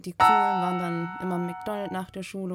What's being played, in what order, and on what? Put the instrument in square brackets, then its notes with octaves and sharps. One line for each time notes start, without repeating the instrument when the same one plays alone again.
[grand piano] F#5 A5 A#5 E6